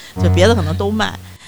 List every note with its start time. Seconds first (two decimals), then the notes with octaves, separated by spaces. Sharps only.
0.17 F#2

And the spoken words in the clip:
就别的可能都卖。